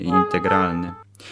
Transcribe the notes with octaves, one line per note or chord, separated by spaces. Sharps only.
G#4
A4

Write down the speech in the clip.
i integralny.